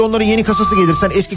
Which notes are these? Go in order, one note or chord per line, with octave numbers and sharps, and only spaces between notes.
G5
D6